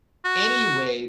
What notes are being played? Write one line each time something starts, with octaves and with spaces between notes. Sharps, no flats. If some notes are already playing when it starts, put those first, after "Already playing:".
F#4